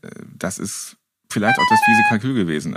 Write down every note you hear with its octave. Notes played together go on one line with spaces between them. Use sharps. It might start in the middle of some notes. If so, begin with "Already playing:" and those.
G5
B5
A5
G#5